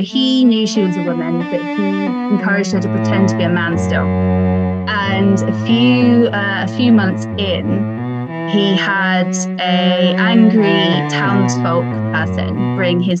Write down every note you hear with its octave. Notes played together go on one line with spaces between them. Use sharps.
A3
A3
D4
B3
D4
B3
F#3
A2
F#2
A2
B2
A2
A2
F#2
A2
B2
E3
F#3
F#3
E3
D3
B2
B2
A2
F#2
B2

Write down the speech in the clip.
he knew she was a woman, but he encouraged her to pretend to be a man still. And a few uh, a few months in, he had a angry townsfolk person bring his